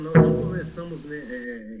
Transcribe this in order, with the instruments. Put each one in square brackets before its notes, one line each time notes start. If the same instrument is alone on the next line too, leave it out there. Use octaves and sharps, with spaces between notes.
[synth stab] D2 B2 D#3 E3